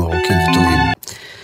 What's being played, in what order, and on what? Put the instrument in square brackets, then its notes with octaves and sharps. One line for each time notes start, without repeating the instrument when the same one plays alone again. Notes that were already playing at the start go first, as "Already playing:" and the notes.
[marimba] F#4 [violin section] F#5 A5
[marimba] E3
C4
G#2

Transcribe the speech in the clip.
ארוכים וטובים.